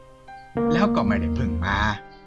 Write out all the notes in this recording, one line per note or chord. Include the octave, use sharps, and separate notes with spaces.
C#2 A#3 A#4
E2 F#3
D1